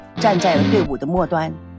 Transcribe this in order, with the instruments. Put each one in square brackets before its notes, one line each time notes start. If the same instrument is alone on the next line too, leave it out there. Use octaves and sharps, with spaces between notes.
[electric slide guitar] E2 E3 A#3
A#3 D#4
[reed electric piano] G#2 G3 C#4 [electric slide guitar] A#3 C4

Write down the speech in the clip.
站在了队伍的末端。